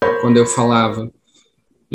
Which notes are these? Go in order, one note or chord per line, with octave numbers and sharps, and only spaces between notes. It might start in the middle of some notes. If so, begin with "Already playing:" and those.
A#4 C5 C#5 B5 G6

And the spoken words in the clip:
quando eu falava.